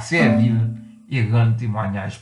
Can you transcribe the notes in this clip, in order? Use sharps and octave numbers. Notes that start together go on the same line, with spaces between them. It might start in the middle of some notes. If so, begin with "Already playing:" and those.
A3 B3 D5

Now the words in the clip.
servil e ren temwanyaj